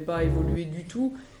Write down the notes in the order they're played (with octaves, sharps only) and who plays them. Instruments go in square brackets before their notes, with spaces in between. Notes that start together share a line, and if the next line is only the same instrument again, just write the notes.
[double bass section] C#2